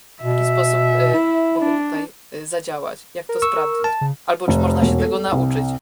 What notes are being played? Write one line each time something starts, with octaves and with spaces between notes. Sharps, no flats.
B2 E5
E4
D4
A#4
C#6 E6
A#4
A5
C#3
F1
E1
A4
C2